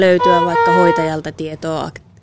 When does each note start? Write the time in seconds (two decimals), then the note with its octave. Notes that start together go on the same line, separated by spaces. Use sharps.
0.20 B4
0.52 A#4